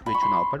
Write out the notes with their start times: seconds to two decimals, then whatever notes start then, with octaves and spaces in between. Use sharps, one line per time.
0.06 B5
0.14 C#6
0.22 C6